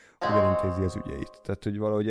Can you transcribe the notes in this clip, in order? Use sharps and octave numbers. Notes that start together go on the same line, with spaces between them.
G#3 C4 C#4 F#4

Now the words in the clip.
hogyan intézi az ügyeit. Tehát, hogy valahogy